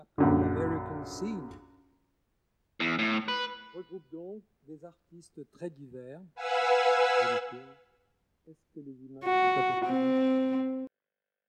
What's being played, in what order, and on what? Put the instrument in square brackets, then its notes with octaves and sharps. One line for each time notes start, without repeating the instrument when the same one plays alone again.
[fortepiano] A#1 F#2 D3
[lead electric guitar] E2
A2
B4
[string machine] B4 F5 F#5 G#5 E6
[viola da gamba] F#4
C4